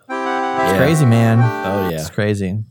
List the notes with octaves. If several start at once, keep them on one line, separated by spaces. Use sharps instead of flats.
C4 E4 G4 G5
F#5
F#5
E5
C4 F#4
A3 D4 G4 G5